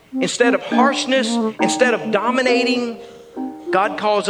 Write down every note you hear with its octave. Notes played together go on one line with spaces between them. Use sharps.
C4
C4
A#3 D4 A4 D#5
A3
A#3
A3
A3 D#4 A4 D5 G5 A#5
A#3
A3
A#3
C4 G4 A#4 D5 F5
C4 D#4 G4 D5 G5 A#5
F4
D4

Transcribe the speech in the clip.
Instead of harshness, instead of dominating, God calls